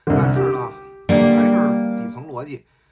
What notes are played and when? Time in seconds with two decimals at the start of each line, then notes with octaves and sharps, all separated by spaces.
0.07 C2 D3
0.36 G4
1.09 G2 D3 G3 A#3